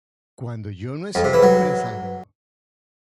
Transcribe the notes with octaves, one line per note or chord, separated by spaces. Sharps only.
F2
C3
E3
F#3